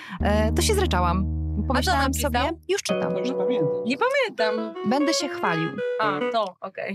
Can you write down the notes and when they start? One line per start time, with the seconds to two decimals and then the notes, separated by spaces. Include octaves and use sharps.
0.20 D#2 A#3
2.89 D2 G2 F#3 B4 D#5
4.39 B4
4.57 E4
4.75 F#4
5.00 C#5
5.20 F4
5.44 G#4
5.78 B4
6.03 D3
6.21 B3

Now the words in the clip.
e, to się zryczałam. Pomyślałam sobie, już czytam, No już pamiętam. Nie pamiętam. będę się chwalił. A, to, okej.